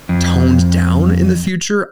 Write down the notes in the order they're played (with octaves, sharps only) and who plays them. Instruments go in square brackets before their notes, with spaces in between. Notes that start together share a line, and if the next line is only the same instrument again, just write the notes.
[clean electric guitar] F2